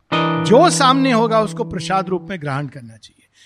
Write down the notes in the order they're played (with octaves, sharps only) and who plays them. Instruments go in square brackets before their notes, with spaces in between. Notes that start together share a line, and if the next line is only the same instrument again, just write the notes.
[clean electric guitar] E3 D4 A#4 D#5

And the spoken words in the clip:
जो सामने होगा, उसको प्रसाद रूप में ग्रहण करना चाहिए।